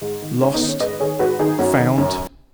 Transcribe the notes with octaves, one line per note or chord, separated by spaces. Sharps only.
G#2
D#3
G#2 C#4
B3 D#4
D#3
C#4
G#2 B4 D#5
D#3 G#4 C#5
G#2 F#4 B4
D#3 D#4 G#4
F#2 C#4 F#4
D#3
F#2 C#4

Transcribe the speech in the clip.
lost, found,